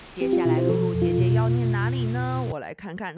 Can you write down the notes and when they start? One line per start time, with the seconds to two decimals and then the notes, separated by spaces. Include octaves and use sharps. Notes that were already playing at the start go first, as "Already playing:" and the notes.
0.21 C4 G4
0.33 F4
0.45 B2 E4
0.58 C5
0.69 F3 A4
0.94 F2
1.02 F4
1.18 B2